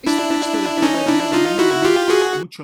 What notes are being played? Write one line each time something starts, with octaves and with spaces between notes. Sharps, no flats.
D4 E4
C#4 D#4
D4 E4
D#4 F4
E4 F#4
F4 G4
F#4 G#4